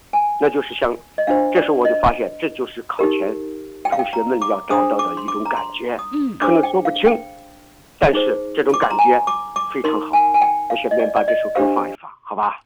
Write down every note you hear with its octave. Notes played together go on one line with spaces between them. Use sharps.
G#5
D#5
D4 F4 C5 F5
D5
D#5
D#4 G4 A#4
G5
F5
G5
A#5
D6
D4 G#4 C5 D#6
D6
C6
D6
A#5
C6
D#6
D4 G#4 C5 D6
G5
F5
G5
D#4 G#4 C5
D6
C6
A#5
G#5
D6
D6
D#4 A#4 C6
G#5
G#5
G5
F5
D#5
D5
D5
D#5
D4 G4 C5 F5